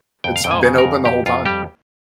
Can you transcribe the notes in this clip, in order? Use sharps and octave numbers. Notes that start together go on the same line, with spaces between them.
F2 G5
F5
F2 G5
G#5
C#3
A#4
F2
F2 G4
F2 F4
G3 G4